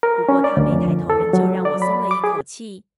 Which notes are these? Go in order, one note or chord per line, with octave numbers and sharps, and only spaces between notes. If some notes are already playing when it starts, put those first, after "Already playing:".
A#4
C#4
D5
D2
F2
A4
F#3
D5
B5
D6
G#4